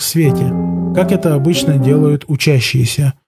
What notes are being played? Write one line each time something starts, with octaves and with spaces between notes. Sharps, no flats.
F2 G4
F2 G#4
G3 G#4
C#5
G3 E5
G3 F4
C3 C#4
G3 C4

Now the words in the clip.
свете, как это обычно делают учащиеся.